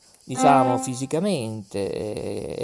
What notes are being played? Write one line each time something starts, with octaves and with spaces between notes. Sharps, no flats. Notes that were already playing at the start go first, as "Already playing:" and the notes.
C4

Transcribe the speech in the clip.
diciamo, fisicamente eh,